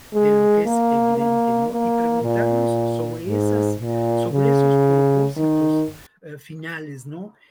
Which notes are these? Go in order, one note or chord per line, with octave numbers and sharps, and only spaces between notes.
G#3
A#3
A#3
A#3
A#2
G#2
A#2
C#3
D#3